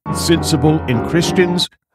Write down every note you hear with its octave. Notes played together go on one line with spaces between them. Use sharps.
F1 F2 C#3 A5 C#6
F1 E2 D3 G3
E1 E2 C#3
C#2 C#3 G3
A1 G2 D3 F3 G5 A#5
A5